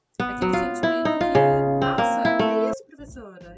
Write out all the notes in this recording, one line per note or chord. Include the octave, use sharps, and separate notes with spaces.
B3
F#3
F4
E4
D#4
F4
C#3
C4
A#3
E4
A3